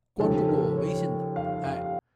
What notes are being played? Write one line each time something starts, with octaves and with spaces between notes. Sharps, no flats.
D#2 C#3 F3 A4
A#4
C#5
F5
F5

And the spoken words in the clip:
关注过我微信的，哎，